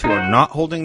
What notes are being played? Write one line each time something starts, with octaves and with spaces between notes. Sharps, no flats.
D#4
C5
F#4